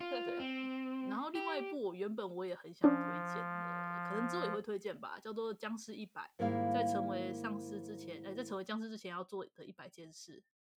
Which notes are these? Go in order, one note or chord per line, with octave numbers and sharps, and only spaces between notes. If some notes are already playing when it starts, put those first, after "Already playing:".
F4
C4
G4
F3 C#4 D4
G#2 D#3 G3 A#3 E4 F5